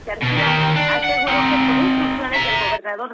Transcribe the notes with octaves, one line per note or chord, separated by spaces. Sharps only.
B2
D#3 G4
D4
F#5
C4 D#4
E5 A#5